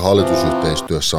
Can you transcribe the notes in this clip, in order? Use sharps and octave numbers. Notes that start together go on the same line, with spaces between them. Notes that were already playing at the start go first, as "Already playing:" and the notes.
C3 E3 F3 C4